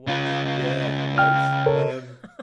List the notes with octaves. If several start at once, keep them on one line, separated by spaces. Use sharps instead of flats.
C#3 F4
G5 F6
A4 A#4 C#5